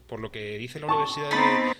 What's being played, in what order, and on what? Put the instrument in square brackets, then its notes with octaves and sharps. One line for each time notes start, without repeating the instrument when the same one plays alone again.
[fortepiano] A5 C#6
[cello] B3 C4 [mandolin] D#4 [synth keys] B5 A6 B6